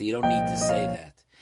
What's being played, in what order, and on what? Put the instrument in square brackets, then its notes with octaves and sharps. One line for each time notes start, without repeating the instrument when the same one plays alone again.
[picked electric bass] C2 A#2 F3 A#3 [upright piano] D#5 G5
[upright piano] D#5
C#5 F5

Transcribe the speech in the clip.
You don't need to say that.